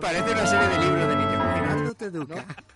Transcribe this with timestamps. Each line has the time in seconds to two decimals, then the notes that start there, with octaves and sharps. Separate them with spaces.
0.15 G1 E5
0.36 G1
0.43 F5
0.57 F2
0.70 E5
0.77 D3
0.98 G1 E5
1.18 G1
1.39 F2
1.53 A4
1.60 D3 B4
1.71 C5